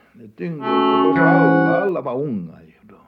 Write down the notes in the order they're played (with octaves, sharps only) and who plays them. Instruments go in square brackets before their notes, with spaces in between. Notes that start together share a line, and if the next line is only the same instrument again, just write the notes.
[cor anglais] A3 [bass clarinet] C#4 [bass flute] F#4
[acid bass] E3 [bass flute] C5 [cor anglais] F#5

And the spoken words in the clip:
Det tyngde åt oss alla, alla var unga ju då.